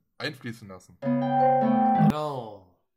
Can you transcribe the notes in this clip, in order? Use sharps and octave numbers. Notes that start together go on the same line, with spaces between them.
C#3 B3
G5
C5
A3 B3 G5
D#3 E3 G#3